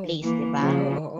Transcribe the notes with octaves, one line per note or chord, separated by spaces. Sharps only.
E3 A#3
C#3 F3